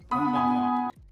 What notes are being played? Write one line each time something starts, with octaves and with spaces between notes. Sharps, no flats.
B3 B5 D#6
D4
B3
G#5 B5